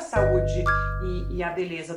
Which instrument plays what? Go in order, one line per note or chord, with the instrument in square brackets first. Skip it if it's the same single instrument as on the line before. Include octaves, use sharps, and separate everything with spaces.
[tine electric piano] G1 [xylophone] B4 D#5
[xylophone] D6 F6 G#6